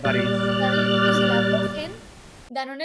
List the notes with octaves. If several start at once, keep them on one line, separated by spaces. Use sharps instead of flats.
A#2 G3 D5 F6 F#6 A6